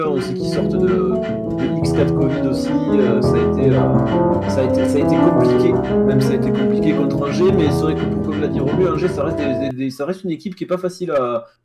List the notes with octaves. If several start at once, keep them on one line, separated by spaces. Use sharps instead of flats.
F#3
F#3
E3
C#2
F#3
A#3
A3
A2
E3
E3
E2
E2
D#3
C#4
B3
D4
G#3
B2
E2
G#3
C3
C2
A2
F3
G2
G2
C4
C4
E3
D4
B2
G3
C2
G#3
C3
A#3
G#3
G#3
E3
C#4
D#3
G#2
E2
E2
G3
G#2
G2
E3
D2
D2
G3
G2
E4
A3